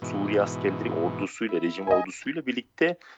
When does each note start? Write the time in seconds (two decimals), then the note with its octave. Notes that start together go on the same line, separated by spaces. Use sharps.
0.02 G#2 B2 E3
1.49 E4
1.87 D#5 G#5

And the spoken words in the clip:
Suriye askerleri ordusuyla, rejim ordusuyla birlikte